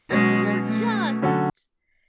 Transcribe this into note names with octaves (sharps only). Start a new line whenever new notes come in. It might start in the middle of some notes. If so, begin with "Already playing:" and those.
B2 F#3 G#3 C#4
A3
D3 F#3 C#4 F#4 A4